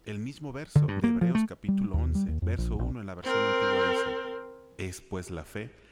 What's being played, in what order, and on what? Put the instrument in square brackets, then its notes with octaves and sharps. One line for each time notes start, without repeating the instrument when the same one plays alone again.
[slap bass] D3
G2
A#3
F3
A3
[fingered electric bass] G3
D#2
G3
D#2
F2
A#1
A#1
[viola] C4 A#4